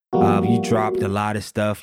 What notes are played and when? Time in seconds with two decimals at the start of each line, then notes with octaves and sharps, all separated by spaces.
0.13 F3 G3 A#3 B3 F#4